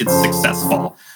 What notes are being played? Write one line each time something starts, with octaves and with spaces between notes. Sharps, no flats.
F2 C#3 F3 C5
C#3 F3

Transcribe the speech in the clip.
it's successful.